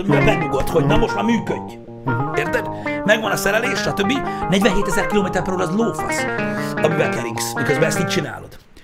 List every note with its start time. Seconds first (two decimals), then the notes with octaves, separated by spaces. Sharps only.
0.11 D2 D#4
0.21 F4
0.31 C3 G4
0.41 G#4
0.50 G1
0.70 F2
0.90 A#2 A#4
1.09 A#2 A#4
1.29 G#1
1.49 G2
1.69 A#2
1.88 A#2
2.07 D#3 A#4
2.20 G#4
2.27 D#3
2.34 F4
2.46 G#1 D#4
2.66 G#2
2.86 D3 D4
3.05 D3
3.25 D3 G3
3.44 D3
3.64 G1 G3
3.77 G#3
3.84 G2
3.90 G4
4.03 G#1 G4
4.15 F4
4.23 G#2 G4
4.42 D#3 G#4
4.61 D#3 G4
4.71 A#4
4.82 D#3 C5
4.92 A#4
5.01 D#3 C5
5.12 G#4
5.20 G#1
5.40 G2
5.59 D#3
5.80 D#3
5.99 A#2 G4
6.09 D#4
6.18 A#2 C4
6.28 A#3
6.38 D3 G#3
6.57 D3
6.77 A#2 G#3
6.91 G3
6.98 A#2
7.04 G3
7.17 A#2
7.36 A#2
7.55 D#3 A#3
7.69 C4
7.76 D#3
7.82 G#3
7.95 A#1 G3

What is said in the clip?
amivel uh-huh. bedugod, hogy na most már működj. Uh-huh. Érted? Megvan a szerelés, stb. 47 ezer km per óra az lófasz, amivel keringsz, miközben ezt így csinálod.